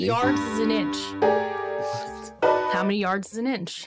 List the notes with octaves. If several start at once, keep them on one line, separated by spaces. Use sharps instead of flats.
G2
A3 G4 G#4 A#4 D5
D#4 F#4 B4 D5 A5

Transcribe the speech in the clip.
many yards is an inch? What? How many yards is an inch?